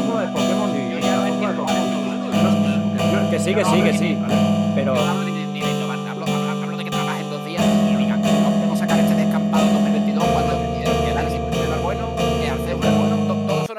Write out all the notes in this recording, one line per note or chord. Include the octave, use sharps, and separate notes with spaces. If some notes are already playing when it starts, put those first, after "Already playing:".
Already playing: B2 G3 B3 E4
B2 G3 B3 E4
B2 G3 B3 E4
B2 G3 B3 E4
G#2 E3 G3
G#2 E3 G3
G#2 E3 G3
G#2 E3 G3
D3 G3 C4
D3 G3 C4
D3 G3 C4
D3 G3 C4
G2 E3 G#3 C#4 F#4
G2 E3 G#3 C#4 F#4
G2 E3 G#3 C#4 F#4
G2 E3 G#3 C#4 F#4
D2 C3 F3 A#3
D2 C3 F3 A#3
D2 C3 F3 A#3
D2 C3 F3 A#3
G#2 D#3 F#3 A3
D#3 F#3